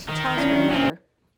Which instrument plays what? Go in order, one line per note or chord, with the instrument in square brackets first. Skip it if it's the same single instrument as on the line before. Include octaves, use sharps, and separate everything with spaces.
[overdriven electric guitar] D#3
[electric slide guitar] C#4 D4 E4
[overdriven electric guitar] A#2 C4 [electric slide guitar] C#4